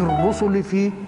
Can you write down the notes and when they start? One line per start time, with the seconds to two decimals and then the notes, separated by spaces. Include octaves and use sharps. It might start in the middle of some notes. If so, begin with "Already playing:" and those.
Already playing: D#2
0.09 D#3 F#5
0.19 E5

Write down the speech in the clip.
الرسل في